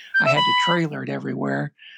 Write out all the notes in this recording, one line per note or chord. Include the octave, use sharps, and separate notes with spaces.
G6
E5
B5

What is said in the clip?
I had to trailer it everywhere.